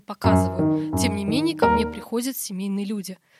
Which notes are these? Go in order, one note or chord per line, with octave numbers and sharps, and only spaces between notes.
F#2
D#3
F#2
D#3
D#2 A#4